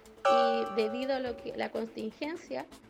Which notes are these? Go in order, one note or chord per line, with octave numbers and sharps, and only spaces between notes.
C#5 G5 D6 E6 F#6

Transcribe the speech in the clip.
y debido a lo que la contingencia